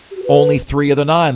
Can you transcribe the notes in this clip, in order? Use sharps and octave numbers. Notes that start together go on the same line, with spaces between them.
G4
F#4
B4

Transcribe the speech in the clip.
Only three of the nine.